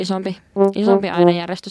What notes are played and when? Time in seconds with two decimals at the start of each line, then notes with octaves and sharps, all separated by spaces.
0.57 G3
0.87 G3
1.16 F3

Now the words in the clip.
isompi, isompi ainejärjestö